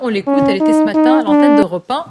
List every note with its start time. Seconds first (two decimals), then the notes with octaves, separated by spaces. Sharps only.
0.27 C#4
0.60 D#4
0.94 D#4
1.28 D4